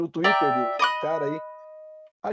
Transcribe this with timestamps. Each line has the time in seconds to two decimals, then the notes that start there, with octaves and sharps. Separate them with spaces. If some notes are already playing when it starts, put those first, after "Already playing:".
0.24 D5 E5 G5 A#5
0.79 D#5 B5 D6 F#6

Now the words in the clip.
no Twitter do, do cara aí, a